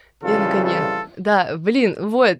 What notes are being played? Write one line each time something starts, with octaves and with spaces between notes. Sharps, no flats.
F2 C#3 E3 G3 F4 A4
F4 A4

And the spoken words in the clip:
Я на коне. Да, блин, вот.